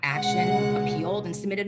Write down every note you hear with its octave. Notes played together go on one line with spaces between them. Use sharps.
C#2 B2 G#3 F#5